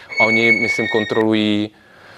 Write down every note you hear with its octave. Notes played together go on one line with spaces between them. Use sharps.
C#7
A#6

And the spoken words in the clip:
Oni, myslím, kontrolují